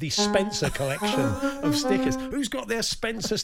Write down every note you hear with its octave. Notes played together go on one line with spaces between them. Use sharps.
G#3
G#3
C4
C#4
C#4
D4
C4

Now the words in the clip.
the Spencer collection of stickers. Who's got their Spencer?